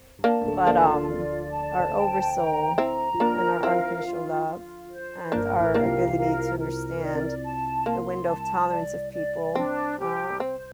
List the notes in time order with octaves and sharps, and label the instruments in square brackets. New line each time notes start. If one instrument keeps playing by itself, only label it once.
[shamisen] A#3 D4 [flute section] A5
[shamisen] A#3 D4 [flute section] F4
[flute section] D5
A5
G5
A#5
[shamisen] C4 E4 [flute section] A#5
[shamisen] A#3 D4 [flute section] A#4
[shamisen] C4 E4 [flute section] F5
[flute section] F4
F4
C5
[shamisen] A#3 D4 [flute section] A#4
[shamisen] A#3 D4 [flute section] F5
[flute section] A#4
A#4
D5
A5
[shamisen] A#3 [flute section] C6
[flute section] A5
D5
D5
[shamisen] C4 [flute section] D4
[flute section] G4
[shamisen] C4 [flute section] C5